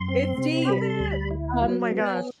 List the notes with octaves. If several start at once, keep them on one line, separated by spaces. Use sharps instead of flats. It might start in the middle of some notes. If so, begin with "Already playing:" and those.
Already playing: F#2 C6
C4
C3
C6
G3 B5
C6
D2
A5
B5
E4
F#3
B3